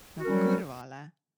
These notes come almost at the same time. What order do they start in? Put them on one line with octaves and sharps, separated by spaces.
F#4 A#4 C#4 G3 F#3